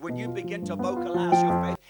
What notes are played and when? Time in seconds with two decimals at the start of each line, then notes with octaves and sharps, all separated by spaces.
0.09 B2
0.26 F4
0.44 F3
0.62 G2
0.79 B3
0.96 F4
1.14 F3
1.32 F3 G5
1.49 F2